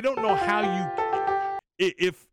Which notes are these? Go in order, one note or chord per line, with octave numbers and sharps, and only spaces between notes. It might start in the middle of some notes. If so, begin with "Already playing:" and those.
A4
G4
F4
G4
A4
G4
G4